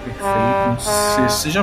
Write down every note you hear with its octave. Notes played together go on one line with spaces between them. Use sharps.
G3
G#3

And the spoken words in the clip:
perfeito. Não sei- Você já